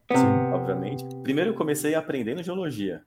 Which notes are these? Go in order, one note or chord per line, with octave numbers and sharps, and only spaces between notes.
C3 B3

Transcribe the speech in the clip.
Sim. Obviamente. Primeiro eu comecei aprendendo geologia.